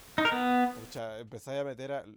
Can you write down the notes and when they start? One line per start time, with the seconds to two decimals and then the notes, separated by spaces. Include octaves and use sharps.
0.18 D#4
0.25 A#4
0.32 B3